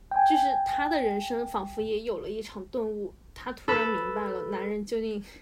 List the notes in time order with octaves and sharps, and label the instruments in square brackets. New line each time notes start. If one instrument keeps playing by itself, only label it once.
[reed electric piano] G5 G#5
[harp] A4 B4